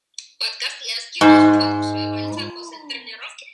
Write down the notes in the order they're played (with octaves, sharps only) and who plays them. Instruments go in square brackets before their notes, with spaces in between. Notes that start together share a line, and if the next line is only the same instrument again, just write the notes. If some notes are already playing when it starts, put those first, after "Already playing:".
[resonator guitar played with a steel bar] G#2